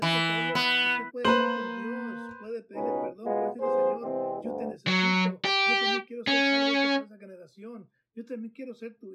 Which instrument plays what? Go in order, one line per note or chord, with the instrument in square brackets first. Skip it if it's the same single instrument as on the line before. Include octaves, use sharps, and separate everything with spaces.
[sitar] E3
B3
[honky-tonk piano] A#3 F#7 [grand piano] B4 C5
[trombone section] C#2 B2 C#4 D#4 G#4 B4
B2 G#3 B3 F4
A1 B3 G#4 C5
E2 C3 G#3 C4
D2 G2
[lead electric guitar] F#3
G4
C#4